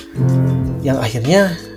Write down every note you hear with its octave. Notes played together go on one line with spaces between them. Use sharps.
F2 C3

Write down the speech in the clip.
Yang akhirnya